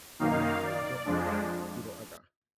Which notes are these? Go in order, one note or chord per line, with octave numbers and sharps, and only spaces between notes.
F#2 D#3 A#3 D#4 F5
D5
F2 F3 G#3 D4